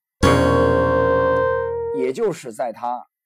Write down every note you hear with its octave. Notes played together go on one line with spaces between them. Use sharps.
A#1 E2 B2 C#4 A#4 C5